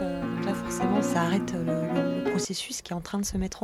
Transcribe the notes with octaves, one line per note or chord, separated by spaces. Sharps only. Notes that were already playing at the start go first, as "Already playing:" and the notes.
Already playing: C#4
A#2
F3
A#2
F3
A#2 B3
F3 C#4
A#2
F3
B2
A#2 D#4
F3
B3
B2 C#4
B2 G#4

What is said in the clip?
Euh, donc là, forcément, ça arrête le, processus qui est en train de se mettre